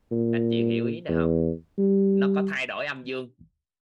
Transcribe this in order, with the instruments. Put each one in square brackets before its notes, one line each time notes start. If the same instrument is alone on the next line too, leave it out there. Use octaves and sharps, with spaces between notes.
[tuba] A#2
E2
G3